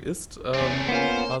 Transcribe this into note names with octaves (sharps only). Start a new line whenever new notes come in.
E2 A3 C4 C#4
A#3 B3 C#4 F4 C5